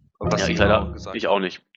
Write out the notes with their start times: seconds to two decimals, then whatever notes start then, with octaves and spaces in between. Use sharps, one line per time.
0.24 F2 B2 F3 D#5
0.59 D2 G#2 F3